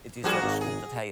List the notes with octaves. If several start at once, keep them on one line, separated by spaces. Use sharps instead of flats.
F3 G3 A#3 F#4 G#4
G#1 F#5 A#5
G#4